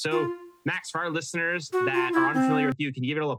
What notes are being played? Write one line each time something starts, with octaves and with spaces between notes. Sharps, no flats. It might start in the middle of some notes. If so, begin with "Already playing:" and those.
F4
F#4
F4
E4
C4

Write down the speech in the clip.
So Max, for our listeners that are unfamiliar with you, can you give it a little